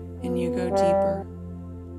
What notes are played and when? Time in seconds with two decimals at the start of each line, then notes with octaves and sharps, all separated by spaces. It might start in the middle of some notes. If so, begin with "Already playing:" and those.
0.20 B3
0.70 G3